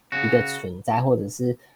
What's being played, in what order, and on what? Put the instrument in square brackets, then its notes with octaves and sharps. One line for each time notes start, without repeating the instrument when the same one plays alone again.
[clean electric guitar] C#3 F#4
C#3